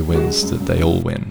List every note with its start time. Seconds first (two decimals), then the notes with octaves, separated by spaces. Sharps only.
0.10 G#3
0.15 F#4
0.26 F#2
0.43 F#2
0.60 F#2
0.77 F#2